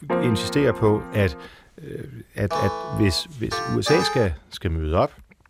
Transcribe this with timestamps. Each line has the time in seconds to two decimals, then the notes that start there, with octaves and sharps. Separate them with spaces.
0.10 F3 A#3 C4 C5
2.51 E3 A3
3.51 F4 G4 A4
3.86 G3 B3 G4 G#4 D5
3.99 G#4 A4 G5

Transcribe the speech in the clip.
insisterer på, at, øh, at, at hvis, hvis USA skal, skal møde op,